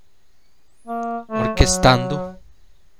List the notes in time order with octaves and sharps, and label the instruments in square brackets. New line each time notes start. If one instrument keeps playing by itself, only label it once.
[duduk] A#3
A3
F#3